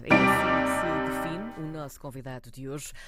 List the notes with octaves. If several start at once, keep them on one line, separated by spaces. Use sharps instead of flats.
D#2 C3 G3 D#4 D6 D7